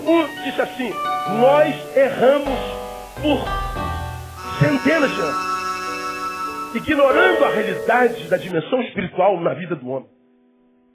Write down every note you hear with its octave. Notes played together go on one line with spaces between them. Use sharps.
A#5
F#5
D5
F#5
D3
A4
F#1 G3 G#3 B3
C2 B2 C5
E1 B3 G4
E2 D4 F#4 G4
F#3 E6
A4 A#4 C#5 D#5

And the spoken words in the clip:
Um disse assim, nós erramos por centenas de anos. Ignorando a realidade da dimensão espiritual na vida do homem.